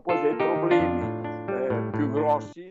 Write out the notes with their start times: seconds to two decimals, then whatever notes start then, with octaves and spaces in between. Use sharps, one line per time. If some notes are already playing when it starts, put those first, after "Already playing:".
0.09 D4 F4 A4
0.33 A#3
0.40 D#4 G4
0.56 D#3
0.71 D4 F4
0.79 F2
1.01 A2
1.24 D4
1.48 G3
1.70 A2
1.94 A2
2.17 D4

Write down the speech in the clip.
poi dei problemi eh, più grossi